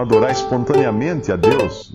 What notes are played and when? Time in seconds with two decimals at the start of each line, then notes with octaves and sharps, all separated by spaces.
0.12 A4
0.29 G4
0.74 G4
0.78 A4
1.43 A4
1.51 B4
1.59 C5